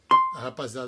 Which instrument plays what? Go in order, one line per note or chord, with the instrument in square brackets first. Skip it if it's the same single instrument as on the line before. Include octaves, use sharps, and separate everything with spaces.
[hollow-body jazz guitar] C6